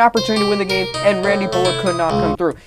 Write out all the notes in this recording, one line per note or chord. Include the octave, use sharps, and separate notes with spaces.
C5
G4
A#4
D#4
A2
A3
E4
D#6
C#2